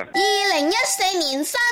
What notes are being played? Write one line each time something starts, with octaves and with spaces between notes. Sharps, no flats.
G5 B6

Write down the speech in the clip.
二零一四年新